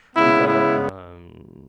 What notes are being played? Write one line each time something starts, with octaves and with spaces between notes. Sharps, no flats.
C#3 G#3 B3 E4
E4